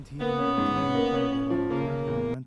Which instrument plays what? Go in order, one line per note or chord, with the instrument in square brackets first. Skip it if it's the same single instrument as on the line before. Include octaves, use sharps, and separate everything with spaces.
[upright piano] A#3 [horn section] B3
[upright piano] C#4
G#2
C#4
A#3
C#4
C#4
F3
[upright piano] C#3 [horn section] A#3
[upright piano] C#3
E2